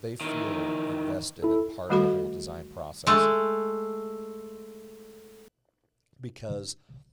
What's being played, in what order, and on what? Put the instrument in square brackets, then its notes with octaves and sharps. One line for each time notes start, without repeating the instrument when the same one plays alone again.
[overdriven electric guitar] D#3 E3
[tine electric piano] E4 A4
[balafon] D#3 G3 A3 F#4 A4 B5
[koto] G#3 A3